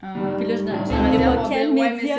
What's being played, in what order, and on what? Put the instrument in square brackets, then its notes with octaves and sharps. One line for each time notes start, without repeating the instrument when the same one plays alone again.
[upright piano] G2 D#3 G3
[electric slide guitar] A2 D4 [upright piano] D#3
[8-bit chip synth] C#2 A#2 [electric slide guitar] C4 A4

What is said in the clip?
Ah. Puis là, je médias pas quel dire, ouais, mais média.